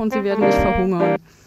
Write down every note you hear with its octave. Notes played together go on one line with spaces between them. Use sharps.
C4
A3
C3 D#3 G3 A#3 D4
G3 A#3 D4 G4